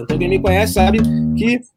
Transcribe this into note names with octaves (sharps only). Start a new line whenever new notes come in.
F#1
F2
D2
D#2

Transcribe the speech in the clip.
Então, quem me conhece sabe que